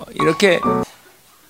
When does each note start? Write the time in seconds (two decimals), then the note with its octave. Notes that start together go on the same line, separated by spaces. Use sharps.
0.20 C#6
0.63 B2 F#3 A3 D6